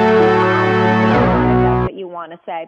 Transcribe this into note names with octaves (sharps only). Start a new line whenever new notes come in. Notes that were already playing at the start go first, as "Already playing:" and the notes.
Already playing: A2 F#3 A3 F#4 A4
B1 B2 F#3